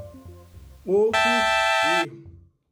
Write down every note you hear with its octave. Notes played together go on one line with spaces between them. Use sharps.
E5 G5 A5